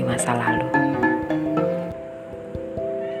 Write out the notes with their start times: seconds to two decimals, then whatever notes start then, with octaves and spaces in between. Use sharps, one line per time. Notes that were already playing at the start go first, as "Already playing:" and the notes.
Already playing: F3 A#4
0.19 D#5
0.47 D#4
0.74 C#3 D#4
0.93 B2
1.03 D#4
1.29 D#3 D#5
1.57 F3 A#4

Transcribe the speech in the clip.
masa lalu.